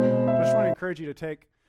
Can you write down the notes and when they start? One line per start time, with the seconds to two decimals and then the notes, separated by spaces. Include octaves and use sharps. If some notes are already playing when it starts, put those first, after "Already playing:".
Already playing: B2 G#3 C4 C5
0.28 E5